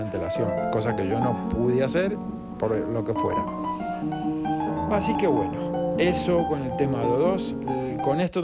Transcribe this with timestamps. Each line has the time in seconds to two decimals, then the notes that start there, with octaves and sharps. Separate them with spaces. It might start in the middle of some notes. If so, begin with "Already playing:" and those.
Already playing: E4
0.14 E4
0.25 E5
0.35 F3 D#5
0.48 E5
0.57 A3 F5
0.79 A3
0.89 G#5
1.00 C#4
1.11 G5
1.22 F#3 G#5
1.44 A#3
1.64 A#3
1.86 D2
2.07 F#3
2.29 F#3
2.51 B3
2.73 D#4
2.94 D#4
3.15 D#4 B5
3.32 B5
3.37 F#3
3.47 C6
3.58 D#4
3.64 B5
3.80 F#3 F5
4.02 D#3
4.12 F#5
4.23 D#3
4.45 D#3 G5
4.60 G#5
4.67 E2
4.77 A5
4.88 F#3
4.93 G#5
5.04 D3 A5
5.15 G#5
5.26 D3 A5
5.37 G#5
5.53 F3
5.73 F3 F#5
5.95 D#2
6.06 G5
6.17 F3
6.38 E2 G5
6.60 F3
6.71 G5
6.81 C#3
7.02 C#3 A5
7.24 A#3
7.46 C#3
7.67 C4 G#5
7.89 D#3
7.99 G5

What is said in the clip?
antelación, cosa que yo no pude hacer por lo que fuera. Así que bueno, eso con el tema de O2. Con esto